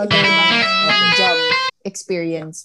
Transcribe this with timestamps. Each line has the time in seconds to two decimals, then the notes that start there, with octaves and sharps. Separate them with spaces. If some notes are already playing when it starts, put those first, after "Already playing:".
0.11 E3
0.24 E4
0.51 A#3
0.62 E5
0.89 G#4
1.12 B4
1.27 B4
1.52 C5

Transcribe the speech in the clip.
Ah, iba't ibang okay. job experience